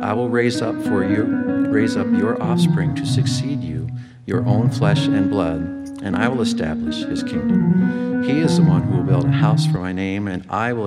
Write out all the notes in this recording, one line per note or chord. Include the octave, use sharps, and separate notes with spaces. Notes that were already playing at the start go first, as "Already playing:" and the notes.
Already playing: B3
D#4
D#4
B3
C#4
D#4
C#4
B3
C#4
C#4
B3
A#3
B3
F3
D#3
C#3
B2
C#3
B2
B2
B2
C#3
D#3
C#4
B3
A#3
D#4
C#4
B3
A#3
F#3
F3
F#3
B3
B3
B3
F3
D#3
B2
C#3
C#3
C#3
D#3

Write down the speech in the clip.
I will raise up for you raise up your offspring to succeed you, your own flesh and blood, and I will establish his kingdom. He is the one who will build a house for my name, and I will